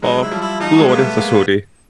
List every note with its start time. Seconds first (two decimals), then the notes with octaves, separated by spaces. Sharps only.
0.02 F#3 G#3 D#4
0.22 E4
0.31 F3 G3
0.42 E4
0.60 F3 G3 D#4
0.79 F#3 G#3
0.88 A#3 B3
0.98 G3 A3
1.17 G#3 A#3